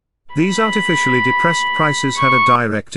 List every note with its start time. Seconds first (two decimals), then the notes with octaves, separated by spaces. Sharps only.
0.35 B5
2.17 C#6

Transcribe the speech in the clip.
These artificially depressed prices had a direct